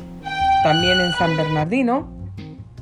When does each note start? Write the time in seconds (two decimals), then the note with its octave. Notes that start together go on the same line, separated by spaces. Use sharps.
0.24 G5
0.65 F#6
1.15 B4